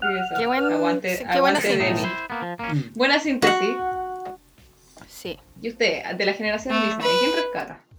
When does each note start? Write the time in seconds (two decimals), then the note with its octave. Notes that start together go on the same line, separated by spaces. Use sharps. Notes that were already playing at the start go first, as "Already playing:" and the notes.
0.02 F#5 F6
0.56 B4
1.80 B1 A2 A3 D#4
2.04 E4 C5
2.30 A#3 B3
2.42 F3
2.59 A#3 C#4
3.42 F#4 F#5
6.70 A3
7.01 B4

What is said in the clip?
Qué, buen, aguante, sí, qué buena aguante de síntesis. mí. Mm. Buena síntesis. Sí. Y usted, de la generación Disney, ¿a quién rescata?